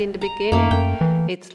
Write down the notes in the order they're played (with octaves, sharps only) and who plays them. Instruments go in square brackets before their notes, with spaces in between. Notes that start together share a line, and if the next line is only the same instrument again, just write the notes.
[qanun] A#5
[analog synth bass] F#2 [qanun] A3 A#3
[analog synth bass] F#2 [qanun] G5
[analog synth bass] E3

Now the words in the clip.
in the beginning, it's